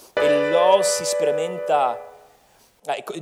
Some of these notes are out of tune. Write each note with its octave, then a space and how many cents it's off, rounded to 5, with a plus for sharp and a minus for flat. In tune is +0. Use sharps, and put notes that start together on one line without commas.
G#4 +25 B4 +0 D5 +0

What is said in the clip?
e lo si sperimenta, eh,